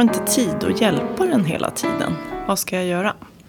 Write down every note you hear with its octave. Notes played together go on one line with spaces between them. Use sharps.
E2 B2 F#3 G#3
G#3
G#3
G3 A3
B3
G#3 A#3
D4 E4
F#4